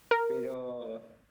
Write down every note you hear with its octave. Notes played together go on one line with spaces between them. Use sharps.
A#4